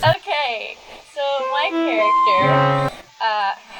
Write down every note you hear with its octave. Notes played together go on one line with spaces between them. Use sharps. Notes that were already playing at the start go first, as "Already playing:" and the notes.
C5
E4
C6
C#3 C4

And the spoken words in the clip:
Okay, so my character, uh,